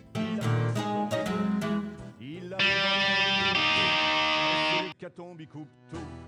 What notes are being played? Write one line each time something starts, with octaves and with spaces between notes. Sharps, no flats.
F3 A3 G4
A#2 D3 D#3
G#3 D#4 G#4
C#4 D#4 D#5
F#3 G#3 C4
E3 G#3
G3
D#4 G4